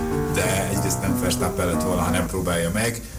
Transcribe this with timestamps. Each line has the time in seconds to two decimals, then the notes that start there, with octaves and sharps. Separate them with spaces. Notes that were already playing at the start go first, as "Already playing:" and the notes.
Already playing: D#2 G4
0.11 D3
0.43 B1
0.76 B1
1.08 B2
1.40 G3
1.73 D#2 D#5
2.06 B3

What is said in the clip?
de egyrészt nem Verstappen lett volna, ha nem próbálja meg,